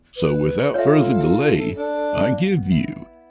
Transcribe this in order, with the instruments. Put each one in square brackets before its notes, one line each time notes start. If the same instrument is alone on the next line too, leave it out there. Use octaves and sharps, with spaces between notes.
[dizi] B4
[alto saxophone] F4 [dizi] A4 [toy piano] C#5 E5
[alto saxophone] D4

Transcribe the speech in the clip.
So without further delay, I give you,